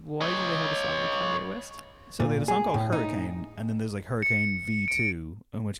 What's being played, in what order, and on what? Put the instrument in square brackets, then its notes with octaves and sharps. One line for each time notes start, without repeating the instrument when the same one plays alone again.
[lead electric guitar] C#5 D#5
[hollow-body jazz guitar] A#2
G#4
A2
D#4
[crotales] C#7
D7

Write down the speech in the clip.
Why do they have a song with Kanye West? So they had a song called Hurricane, and then there's like Hurricane V2, in which